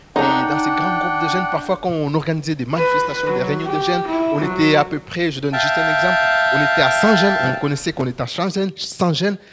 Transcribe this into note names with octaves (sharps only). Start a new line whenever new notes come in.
D4 D#4 F#5 G5 A#5
B4
F#3
G4
E4
F#3
E5 F5 G5 A5